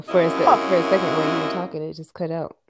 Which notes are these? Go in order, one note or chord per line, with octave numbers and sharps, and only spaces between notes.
F#2 C3 A#3 C#4 E4 D#5